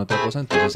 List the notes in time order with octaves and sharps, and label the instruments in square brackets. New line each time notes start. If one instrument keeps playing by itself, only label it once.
[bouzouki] A3 C4 E4 G#4
A3 C4 E4 G#4